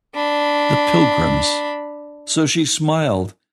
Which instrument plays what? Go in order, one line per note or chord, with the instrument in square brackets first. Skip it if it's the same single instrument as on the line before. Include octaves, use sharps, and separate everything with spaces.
[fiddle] D4 B5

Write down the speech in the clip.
the pilgrims. So she smiled